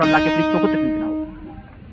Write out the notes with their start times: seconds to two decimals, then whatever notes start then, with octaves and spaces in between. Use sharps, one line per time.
0.03 D#4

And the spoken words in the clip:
اللہ کے فرشتوں کو تکلیف نہ ہو۔